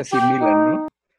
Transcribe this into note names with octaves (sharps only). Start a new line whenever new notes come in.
G4
D#4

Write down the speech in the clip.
se asimilan, ¿no?